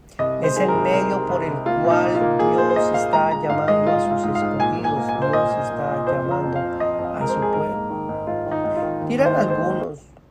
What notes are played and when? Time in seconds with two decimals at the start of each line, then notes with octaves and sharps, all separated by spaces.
0.19 C2 D#5
0.38 G#3
0.44 C5
0.56 D#3 G#4
0.68 A#4
0.74 C2
0.93 C3 A#4
1.11 C3
1.29 C2
1.48 C2
1.66 A#3 F4
1.84 A#2
1.90 D#4
2.03 A#2
2.15 F4
2.21 A#3
2.39 A#2 G#4
2.58 A#3 C5
2.70 C5
2.76 A#3 D#5
2.94 A#2 F5
3.13 G#3 A#5
3.31 G#3 A#5
3.49 G#2 F5
3.68 G#3 D#5
3.86 G#3 F4
4.05 G#3
4.11 F4
4.23 G#2
4.35 F5
4.41 G#2
4.60 A#2 G#5
4.78 A#3
4.84 G#5
4.96 A#3
5.09 G#5
5.15 A#2
5.22 C5
5.33 A#2 D#5
5.52 A#2
5.70 A#2
5.88 A#2
6.07 F2 C5
6.25 F3
6.31 A#5
6.44 F2
6.56 F5
6.62 F3
6.80 F2 D#5
6.99 F2
7.04 F5
7.17 G#3 A#4
7.29 C5
7.35 G#3
7.42 G#4
7.53 G#2 A#4
7.72 A#3
7.90 D#3
8.09 G#2
8.27 G#2 F4
8.46 D#3
8.51 D#4
8.64 G#2
8.76 F4
8.82 D#3
9.00 D#2
9.19 D#2
9.25 C5
9.37 G#3
9.50 C5
9.56 D#2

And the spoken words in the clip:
Es el medio por el cual Dios está llamando a sus escogidos, Dios está llamando a su pueblo. Dirán algunos,